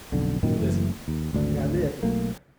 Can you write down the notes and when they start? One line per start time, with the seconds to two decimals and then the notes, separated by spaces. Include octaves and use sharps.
0.12 B1 F2 D3
0.43 G#1 F#2 A#2 D#3
0.58 F#1 F#2 E3 A3
1.08 D#2
1.33 G#1 D2 D4
2.03 B1 F#3 A3 A#3